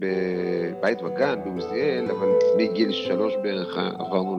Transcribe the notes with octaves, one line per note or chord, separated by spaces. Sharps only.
E2 G4
B3
F#3
B3
F#3
E2
B3 A4
F#3
A4
A3 B4
A3
C4
C4
C4 C5
C4
A3
F#3
F#5
C4 E5
F#5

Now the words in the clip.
בבית וגן, בעוזיאל, אבל מגיל שלוש בערך עברנו